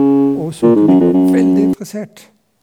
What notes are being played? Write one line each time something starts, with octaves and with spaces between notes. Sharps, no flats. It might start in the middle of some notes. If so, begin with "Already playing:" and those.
Already playing: C#3
A#2
G#2
F#2
F2
F#2